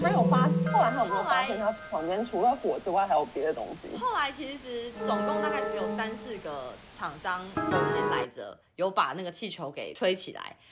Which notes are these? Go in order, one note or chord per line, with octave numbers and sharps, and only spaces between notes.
E3 F#3 E4 A4 B4 C5
D#5 D#6 F6 G6 C7
G#3 A4
D#4 E4 G#4
D3 F#4 G#4 A#4 A#5
B4